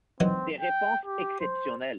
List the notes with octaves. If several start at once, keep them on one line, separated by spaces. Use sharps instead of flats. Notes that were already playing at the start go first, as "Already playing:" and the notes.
E3 F#3 C4 D#4
G5
G4
C5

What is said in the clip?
des réponses exceptionnelles.